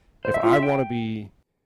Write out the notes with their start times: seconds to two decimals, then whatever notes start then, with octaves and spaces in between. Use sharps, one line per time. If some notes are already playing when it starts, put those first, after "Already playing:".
0.25 C5
0.34 E5
0.44 F4
0.53 E5
0.63 G5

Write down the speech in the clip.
if I want to be